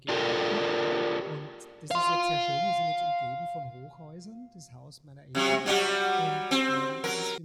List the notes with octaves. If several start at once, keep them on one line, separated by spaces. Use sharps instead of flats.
D4 F4 G4 A4 A#4
F5 C6
C3 F#3
F#3 G3 F#4
C4
F#3 A#4